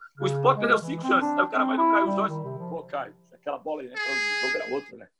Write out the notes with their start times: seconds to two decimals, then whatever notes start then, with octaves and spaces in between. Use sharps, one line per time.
0.18 C#3
0.56 G#3
0.82 E3
1.03 C4
1.21 D4
1.56 C4
1.78 E4
2.06 G3
2.28 D#3
2.45 C3
2.59 F3
3.96 G#4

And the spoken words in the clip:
O Sport perdeu cinco chances. Aí o cara vai no Caio Jorge. Pô, Caio, aquela bola aí entra um jogo era outro, né?